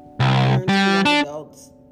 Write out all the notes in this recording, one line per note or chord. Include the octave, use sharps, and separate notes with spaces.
C2
G3
D4